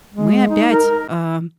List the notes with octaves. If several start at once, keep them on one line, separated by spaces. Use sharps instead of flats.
G#3
D#4
A#4